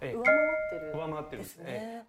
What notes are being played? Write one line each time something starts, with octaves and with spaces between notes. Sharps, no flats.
D#5 F6 C7 C#7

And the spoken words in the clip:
えー、上回ってる、上回ってるんですね。